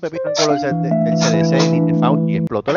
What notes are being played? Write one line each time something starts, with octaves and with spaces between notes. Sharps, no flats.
C5
D5
E5
D4 F5
E3
A3 E5
E3
E3
E3
D4
A3
E3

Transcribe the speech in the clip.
pepino en color del CDC ni de Fauci, explotó